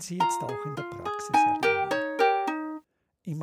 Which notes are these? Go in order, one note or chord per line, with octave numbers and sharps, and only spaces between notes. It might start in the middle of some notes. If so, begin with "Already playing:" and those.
F4 A#5
G#4
F4
G#4
D#4 G#5
G4 A#4 G5
D#4 C#5
G4 A#4
D#4